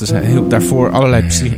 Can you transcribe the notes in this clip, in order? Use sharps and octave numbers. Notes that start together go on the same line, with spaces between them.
E3
G2
F3
F2